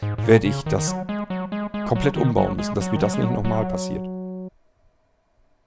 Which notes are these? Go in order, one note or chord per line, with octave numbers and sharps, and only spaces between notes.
G#2
G#2
A#2
C#3
D#3
D#3
F#3
G#3
F#3
G#3
G#3
F#3
D#3
F#3
G#3
F#3
D#3
F#3
G#3
F#3
F#3